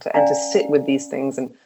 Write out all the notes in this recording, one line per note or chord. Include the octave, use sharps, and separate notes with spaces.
C#4 D5 F5 F#5 G#5 A#5